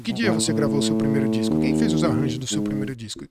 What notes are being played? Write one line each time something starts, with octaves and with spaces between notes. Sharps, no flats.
A2
A2
D#2
G#2